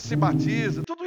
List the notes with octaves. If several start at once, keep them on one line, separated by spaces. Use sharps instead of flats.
A#2
D3
D#3
A#2
C3